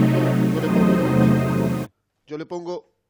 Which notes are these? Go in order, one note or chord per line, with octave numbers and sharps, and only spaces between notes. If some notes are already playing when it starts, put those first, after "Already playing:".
Already playing: C3 F#3 A3 D#4
E2 C3 F#3 A3 D#4 C5 D#5